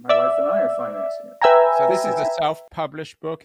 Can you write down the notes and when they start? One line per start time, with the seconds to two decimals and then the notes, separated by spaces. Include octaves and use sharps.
0.09 D5 E5
1.42 B4 E5 G5 G#5 A#5